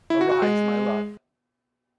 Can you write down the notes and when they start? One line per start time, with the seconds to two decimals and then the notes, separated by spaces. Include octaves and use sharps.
0.10 E4
0.21 F#4
0.31 F#4
0.42 G#3